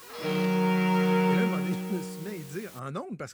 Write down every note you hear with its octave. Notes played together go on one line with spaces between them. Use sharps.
D#3 F#3 A#4